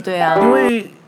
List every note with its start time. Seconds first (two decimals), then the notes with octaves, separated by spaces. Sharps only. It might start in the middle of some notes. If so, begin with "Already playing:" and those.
0.21 G5
0.28 E5
0.36 G3 D4 D5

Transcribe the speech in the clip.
对啊。因为